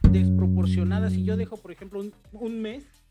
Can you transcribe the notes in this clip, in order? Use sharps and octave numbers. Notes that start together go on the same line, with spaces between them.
F#2 F#3